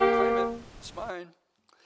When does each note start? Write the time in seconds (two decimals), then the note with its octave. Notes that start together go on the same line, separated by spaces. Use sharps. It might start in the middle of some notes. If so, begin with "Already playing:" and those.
Already playing: A#3 G4